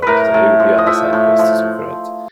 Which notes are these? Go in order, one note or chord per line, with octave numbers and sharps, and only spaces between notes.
A2 A#4 B4
A2
F3
D#5
F3 E5
A2
F3